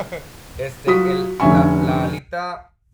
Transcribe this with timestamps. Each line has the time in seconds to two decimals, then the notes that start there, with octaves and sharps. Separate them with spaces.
0.87 F#3 F4 F#4 D#6 B6
1.40 F1 D3 C#4 E5 G#5 C#6